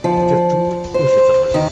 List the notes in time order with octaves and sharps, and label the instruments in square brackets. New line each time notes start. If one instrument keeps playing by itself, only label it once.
[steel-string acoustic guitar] F3
C5
D#3